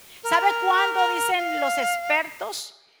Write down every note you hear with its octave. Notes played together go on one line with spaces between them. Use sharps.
A#4
F5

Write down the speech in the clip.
¿Sabe cuándo dicen los expertos?